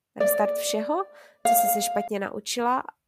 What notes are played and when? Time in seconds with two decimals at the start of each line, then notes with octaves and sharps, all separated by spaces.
0.20 D5
1.45 F5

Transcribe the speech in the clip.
restart všeho, co jsi se špatně naučila